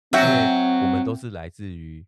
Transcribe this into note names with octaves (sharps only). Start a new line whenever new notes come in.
F#3 C4 F#4 E5 G5